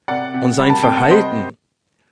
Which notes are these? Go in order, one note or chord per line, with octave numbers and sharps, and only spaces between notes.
C3 D5 F#5
C3
G3
A5
C3 G5
F#5
G3 C5 D#5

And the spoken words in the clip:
Und sein Verhalten